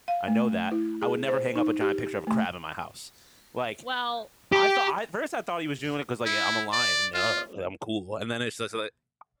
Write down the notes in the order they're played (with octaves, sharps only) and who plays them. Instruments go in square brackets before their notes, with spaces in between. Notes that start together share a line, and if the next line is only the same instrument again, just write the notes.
[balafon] F5
A3
E4
G#4
C5
D#4
G4
A3
[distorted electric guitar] G4
[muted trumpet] E4
D5
F4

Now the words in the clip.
I know that. I would never hang up a giant picture of a crab in my house. Like Well, I thought, I first I thought he was doing it because like yeah, I'm a lion, uh, I'm cool, and then it's just like